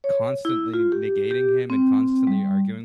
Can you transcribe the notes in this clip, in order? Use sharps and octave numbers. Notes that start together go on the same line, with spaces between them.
C#5
E4
F4
G4
G4
C4
G3